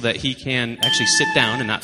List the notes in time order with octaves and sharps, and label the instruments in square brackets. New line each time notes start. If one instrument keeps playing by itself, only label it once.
[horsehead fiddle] A5 [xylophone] G7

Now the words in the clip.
that he can actually sit down and not